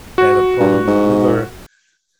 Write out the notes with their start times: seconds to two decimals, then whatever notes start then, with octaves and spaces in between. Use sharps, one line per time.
0.18 F#4
0.60 G2
0.88 G#2